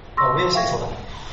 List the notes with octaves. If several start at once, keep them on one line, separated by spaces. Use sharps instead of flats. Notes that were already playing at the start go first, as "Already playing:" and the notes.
C6 C#6 E6 A#6
E5 F5 G5 C#6 G#6 A#6